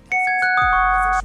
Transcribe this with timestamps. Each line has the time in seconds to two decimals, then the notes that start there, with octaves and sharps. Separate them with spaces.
0.12 F#5 C#7
0.27 G#6
0.42 F#6
0.57 D#6
0.73 C#6